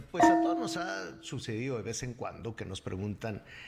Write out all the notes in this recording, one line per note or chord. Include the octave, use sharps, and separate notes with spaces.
E4 E5 F5